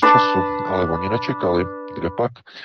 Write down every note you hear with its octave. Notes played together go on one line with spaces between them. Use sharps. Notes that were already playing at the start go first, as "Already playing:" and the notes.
D4 B4 A5